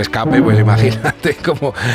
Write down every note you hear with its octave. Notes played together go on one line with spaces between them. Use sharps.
D#3
C4
C#4
E3
A2